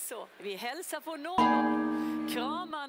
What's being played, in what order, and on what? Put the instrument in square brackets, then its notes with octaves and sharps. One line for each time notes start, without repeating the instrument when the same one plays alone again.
[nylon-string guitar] E2 D#4 F#5 [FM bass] A#3 [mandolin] G#4 D5 G5 [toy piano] B5